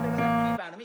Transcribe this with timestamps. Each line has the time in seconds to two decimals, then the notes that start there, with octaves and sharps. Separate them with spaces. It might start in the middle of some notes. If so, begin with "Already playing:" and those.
Already playing: A1 A#3
0.18 A#3